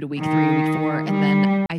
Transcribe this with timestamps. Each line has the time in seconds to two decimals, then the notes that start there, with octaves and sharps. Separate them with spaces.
0.20 D#3
1.06 G3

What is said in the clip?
to week three to week four. And then I